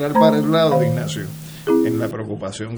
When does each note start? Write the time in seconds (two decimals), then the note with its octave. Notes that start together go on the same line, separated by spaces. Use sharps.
0.14 A3 C5 A#5 B5 G#6
0.71 D#3 C5 F5 B5
1.67 C4 E4 G#4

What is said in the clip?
para el lado, Ignacio, en la preocupación